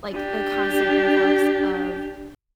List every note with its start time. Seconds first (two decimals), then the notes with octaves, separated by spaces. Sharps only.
0.13 D4 G4